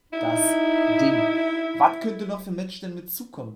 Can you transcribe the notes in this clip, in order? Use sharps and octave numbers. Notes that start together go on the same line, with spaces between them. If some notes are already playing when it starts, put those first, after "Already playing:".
D#4 E4